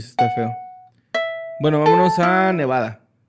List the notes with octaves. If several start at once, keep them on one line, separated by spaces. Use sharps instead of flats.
F#5
E5
A4
E4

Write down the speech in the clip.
sí, está feo. Bueno, vámonos a Nevada,